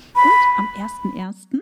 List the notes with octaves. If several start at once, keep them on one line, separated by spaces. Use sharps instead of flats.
B5